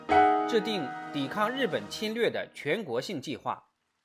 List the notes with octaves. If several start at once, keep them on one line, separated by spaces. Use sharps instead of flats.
D#4 G#4 E5 F#5